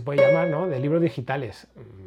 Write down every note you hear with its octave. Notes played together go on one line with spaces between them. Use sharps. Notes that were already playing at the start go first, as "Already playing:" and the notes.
C#5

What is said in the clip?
puede llamar, ¿no? de libros digitales.